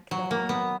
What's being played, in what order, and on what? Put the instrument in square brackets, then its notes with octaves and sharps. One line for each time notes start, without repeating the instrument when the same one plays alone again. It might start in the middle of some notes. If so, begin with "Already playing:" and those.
[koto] F#3
A#3
B3